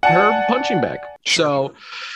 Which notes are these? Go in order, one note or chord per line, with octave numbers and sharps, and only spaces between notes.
D5 F#5 G#5 A5 C#7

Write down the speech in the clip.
her punching bag. So,